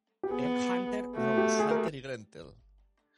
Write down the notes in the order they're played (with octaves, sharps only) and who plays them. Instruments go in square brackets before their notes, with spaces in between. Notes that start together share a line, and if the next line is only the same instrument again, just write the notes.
[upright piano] G4
[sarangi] B3 [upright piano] G#4
[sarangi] A3 [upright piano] F#4
[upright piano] G4
G#4
A#4